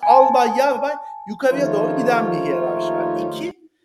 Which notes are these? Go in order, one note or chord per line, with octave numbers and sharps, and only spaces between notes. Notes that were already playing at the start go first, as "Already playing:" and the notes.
G#5 A5
D#2 F3 A3 D#4 F4 C#5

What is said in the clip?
albay, yarbay yukarıya doğru giden bir hiyerarşi var. İki,